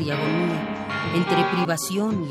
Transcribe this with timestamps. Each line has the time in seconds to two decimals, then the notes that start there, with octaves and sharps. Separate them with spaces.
0.11 C#2 C#3 G#3 A3 D#4 D7
0.90 D2 C#6 F6 C7
1.27 F#3 G#3 G4 G#5 B5 D#7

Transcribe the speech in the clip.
y agonía, entre privación